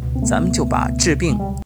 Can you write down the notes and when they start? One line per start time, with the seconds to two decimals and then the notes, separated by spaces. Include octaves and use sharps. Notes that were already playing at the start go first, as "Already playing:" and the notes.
Already playing: C#2 B2
0.15 C4
0.22 A3 B3
1.30 G#3
1.39 G3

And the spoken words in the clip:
咱们就把治病、